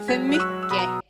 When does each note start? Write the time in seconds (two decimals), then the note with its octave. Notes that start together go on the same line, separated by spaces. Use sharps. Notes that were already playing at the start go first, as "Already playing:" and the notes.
Already playing: G#3
0.08 F#3 G#6 B6
0.29 F#3
0.34 F#6
0.40 C#6 E6
0.50 F#3
0.63 E6
0.70 B2 B5 D#6
0.78 A#5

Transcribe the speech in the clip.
för mycket.